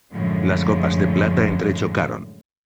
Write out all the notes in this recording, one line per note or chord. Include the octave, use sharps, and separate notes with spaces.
F#2 A2 D3 F3 G#3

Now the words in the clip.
Las copas de plata entrechocaron.